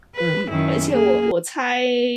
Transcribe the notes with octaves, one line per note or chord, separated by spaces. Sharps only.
B4
F#2 D#3 E4
A#3 G#4